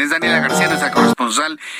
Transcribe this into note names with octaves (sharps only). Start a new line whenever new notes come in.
D#2
D#3 F3 F#3
E5 F#5
A#2 D3 F#3 G3 A#3